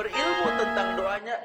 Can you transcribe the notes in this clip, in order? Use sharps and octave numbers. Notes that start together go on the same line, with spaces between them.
C5 G#5 A#5 D#6 E7
A#3 E5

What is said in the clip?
berilmu tentang doanya,